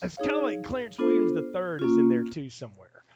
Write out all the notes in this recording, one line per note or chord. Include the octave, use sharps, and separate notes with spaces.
D#4 G#4 C#5 F5
B3 D4 F4 A4 C5
A#3 C#4 F4